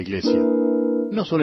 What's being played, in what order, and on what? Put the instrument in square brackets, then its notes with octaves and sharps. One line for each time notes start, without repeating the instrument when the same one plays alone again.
[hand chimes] A#3 D4 E4 A#4 B4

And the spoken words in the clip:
iglesia. No solo